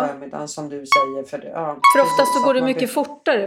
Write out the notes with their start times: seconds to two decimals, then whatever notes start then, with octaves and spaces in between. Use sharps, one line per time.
0.92 C#6
1.84 B5 C#6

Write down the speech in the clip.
på förmiddagen som du säger. För, ja, För oftast så går det mycket blir- fortare.